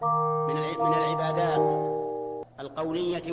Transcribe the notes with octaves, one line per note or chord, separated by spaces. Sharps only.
D#3 A#4 F5 A#5 D6
D#3 A#4 F5 A#5 D6
D#4 G4 A#4 D5 G#5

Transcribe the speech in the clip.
من من العبادات القولية